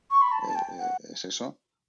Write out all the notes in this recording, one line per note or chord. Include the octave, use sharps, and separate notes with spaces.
C#6
B5
A5
A5
G5
F#5